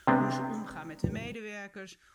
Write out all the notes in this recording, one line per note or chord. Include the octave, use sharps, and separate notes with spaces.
C3 G#3 B3 C4 D4